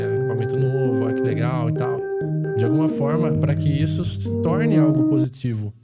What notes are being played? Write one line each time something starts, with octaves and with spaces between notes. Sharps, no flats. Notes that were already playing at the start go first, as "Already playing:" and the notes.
Already playing: G4
C3
G4
G4
C4
G4
D#3
D#3
G4
G4
D#3
G4
D#4
A#3
D#3
G2
D#3
G2
G2
A#3
D#3
D#4
D#4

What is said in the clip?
é um equipamento novo, olha que legal e tal. De alguma forma, para que isso se torne algo positivo.